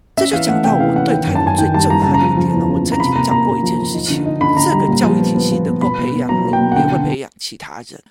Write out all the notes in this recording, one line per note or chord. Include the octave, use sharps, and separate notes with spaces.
C#4 E5
E3 F5
A3 F#5
C3 G5
E3 F5
C#4 F#5
D#3 G5
F#2
A5
F#2 G#5
D#3 G5
G3 A5
G3 A#5
C#3 A5
A#5
F3
F3
E2
C#3
F3
A#5
C3 B5
A#3 A#5
A#3 A#5
A#3
F3
F3
D#4
D3
D#4
D3 B5
D3 A#5
G3 A#5
A#2
F3
B3
B3
F3
B3
B2 B5
B2
B2
F#3 A#5
A#3
G5
B2
F#5
D3 G5
D3